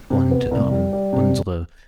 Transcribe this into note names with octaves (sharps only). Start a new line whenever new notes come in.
C3
B3
C2
G3
G3
C3